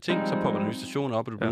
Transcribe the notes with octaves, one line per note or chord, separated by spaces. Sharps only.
F3 G3 G#3 C4 D#4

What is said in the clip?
ting, så popper der nye stationer op, og du bliver Ja.